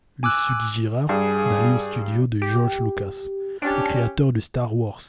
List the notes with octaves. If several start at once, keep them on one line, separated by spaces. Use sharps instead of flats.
G#5 D6 E6 F#6
G2 G#4
G4
C#4 D4 G4